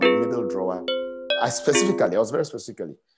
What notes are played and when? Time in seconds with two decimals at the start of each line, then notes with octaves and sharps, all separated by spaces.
0.01 C4 F4 G#4 B4
0.88 C5
1.30 D5
1.73 C4 F4 G#4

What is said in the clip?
the middle drawer, I specifically, I was very specifically